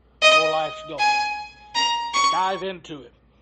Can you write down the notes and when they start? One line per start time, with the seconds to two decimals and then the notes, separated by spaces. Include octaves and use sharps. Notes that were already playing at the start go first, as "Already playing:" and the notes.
0.21 D#5
0.98 G#5
1.75 A#5
2.14 C#6